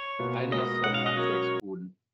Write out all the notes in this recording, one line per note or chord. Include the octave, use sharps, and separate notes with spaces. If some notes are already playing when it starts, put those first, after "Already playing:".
Already playing: C#5
B2 A#3 F4 B4
G#3 B3 F#4 A#4 D#5
B2 G#3 C#4 F#5
F5
D#5
F#3 C#4 F#4 A#4 C#5